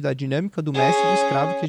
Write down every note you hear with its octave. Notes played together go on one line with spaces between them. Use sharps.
C#4 G#4